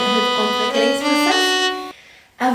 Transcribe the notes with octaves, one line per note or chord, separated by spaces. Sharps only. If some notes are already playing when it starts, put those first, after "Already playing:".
Already playing: B3
C#4
D4
F#4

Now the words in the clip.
het ontwikkelingsproces. En